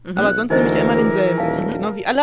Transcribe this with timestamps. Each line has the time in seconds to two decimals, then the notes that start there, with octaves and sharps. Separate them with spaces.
0.17 B1 F#6
0.50 D2 E3 D#4 A#4 C5 D#5
0.98 G#4
1.38 D#1 F5 A5